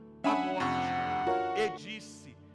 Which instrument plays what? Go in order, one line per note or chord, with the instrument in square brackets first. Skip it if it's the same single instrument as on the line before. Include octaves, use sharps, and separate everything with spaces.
[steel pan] C#4 D4 D#6 [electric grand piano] E5 G#5 B5 [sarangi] F#5
[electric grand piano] F2 C3 C#6
[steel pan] F4 A#4 C#5 [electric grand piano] F#4